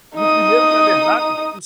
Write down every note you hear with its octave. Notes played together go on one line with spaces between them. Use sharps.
D#4 D#6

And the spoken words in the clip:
no primeiro tabernáculo os